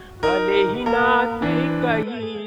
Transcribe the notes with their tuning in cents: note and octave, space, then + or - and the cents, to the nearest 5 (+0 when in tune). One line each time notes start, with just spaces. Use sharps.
D#4 +0 A#4 +0
A#3 +0 A#4 -35
E3 -5 D4 +0